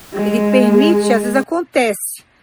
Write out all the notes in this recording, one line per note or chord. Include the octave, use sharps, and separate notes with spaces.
G#3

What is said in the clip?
ele permite, às vezes acontece,